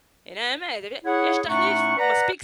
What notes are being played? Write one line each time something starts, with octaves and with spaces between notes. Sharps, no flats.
E4 G#4 C#5 F#5
A2 A3 C#4 D#4 F#5 C#6
B4 D5 F#5 A#5